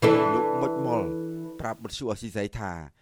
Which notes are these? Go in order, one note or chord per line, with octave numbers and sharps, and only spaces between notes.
E3 D4 A4